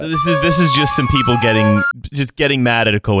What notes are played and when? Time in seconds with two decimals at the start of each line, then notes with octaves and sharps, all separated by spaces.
0.14 D6
0.26 C#5
0.41 C#5
0.58 C#6
0.77 G#5
0.90 D6
1.03 C#6
1.15 E6
1.30 G#5
1.41 A5
1.54 C#5
1.76 F6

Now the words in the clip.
So this is this is just some people getting just getting mad at a co-